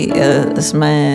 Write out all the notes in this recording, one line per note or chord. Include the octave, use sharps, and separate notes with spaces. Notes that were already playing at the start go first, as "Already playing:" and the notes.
Already playing: C3 F3
C#4 D4 E4
A3